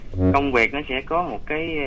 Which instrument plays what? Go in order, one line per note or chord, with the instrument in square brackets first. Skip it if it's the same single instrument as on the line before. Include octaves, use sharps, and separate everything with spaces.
[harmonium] F#2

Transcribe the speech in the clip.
công việc nó sẽ có một cái